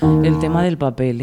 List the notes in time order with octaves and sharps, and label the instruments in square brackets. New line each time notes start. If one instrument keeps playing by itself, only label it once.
[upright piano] D#2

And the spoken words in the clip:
el tema del papel.